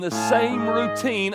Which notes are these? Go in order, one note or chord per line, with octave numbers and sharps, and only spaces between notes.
A2 F5 G#5 A5
G#2 G#4 D#5